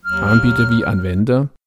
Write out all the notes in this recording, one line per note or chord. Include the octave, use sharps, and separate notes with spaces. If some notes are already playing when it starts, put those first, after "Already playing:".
D#2 F#3 F6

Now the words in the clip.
Anbieter wie Anwender